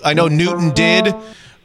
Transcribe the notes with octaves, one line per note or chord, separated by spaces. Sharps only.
D3
F3
A3